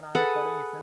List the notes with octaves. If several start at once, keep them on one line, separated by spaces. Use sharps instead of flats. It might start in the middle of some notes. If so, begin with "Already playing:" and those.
G#4 A4 B4 F#5